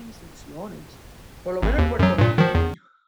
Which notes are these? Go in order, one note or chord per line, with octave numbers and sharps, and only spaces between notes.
G#1
D#2
F#2 F#3
G2 A#2
D#3 F3
E2